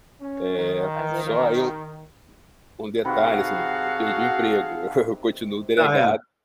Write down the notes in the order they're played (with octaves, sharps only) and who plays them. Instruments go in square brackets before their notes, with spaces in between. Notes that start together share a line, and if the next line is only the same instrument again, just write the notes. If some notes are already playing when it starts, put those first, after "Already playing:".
[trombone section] C#4
D#3
[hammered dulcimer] C3 D#3 B4 [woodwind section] F#4 F#5 [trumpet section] G#4 A4 F5